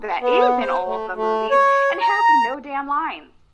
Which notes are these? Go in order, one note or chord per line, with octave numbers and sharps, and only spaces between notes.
B3
C5
A3
A3
C#5
A#5